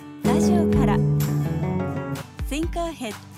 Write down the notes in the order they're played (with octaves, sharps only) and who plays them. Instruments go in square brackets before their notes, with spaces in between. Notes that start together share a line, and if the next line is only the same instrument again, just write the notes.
[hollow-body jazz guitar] E2 E3 [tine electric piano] G#3 D4 G#4 B4
[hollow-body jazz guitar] F#2 F#3
D2 D3
D2 D3
E2 E3
F#2 F#3
C#3 C#4
C#3 C#4